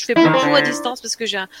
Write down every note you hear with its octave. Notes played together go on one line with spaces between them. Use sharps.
E4
D#3
C4
D3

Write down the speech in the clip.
Je fais beaucoup à distance parce que j'ai